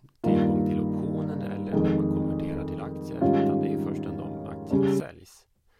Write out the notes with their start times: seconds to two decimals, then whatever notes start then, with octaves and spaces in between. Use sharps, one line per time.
0.24 G2 D#3 A#3 F4
1.73 F2 D#3 G#3
3.21 G#2 D#3 G3 C#4 F4
4.71 C#3 G3 C#4